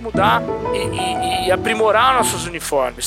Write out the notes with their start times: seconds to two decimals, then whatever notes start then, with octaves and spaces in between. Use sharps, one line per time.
0.14 A2 E3 E5
0.31 C#5
0.48 A4
0.65 B4
0.82 A2 F#3
0.98 F#5
1.16 F#5
1.33 F#5
1.50 A2 F#3
2.17 B2 F#3 A5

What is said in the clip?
mudar e, e, e, aprimorar nossos uniformes,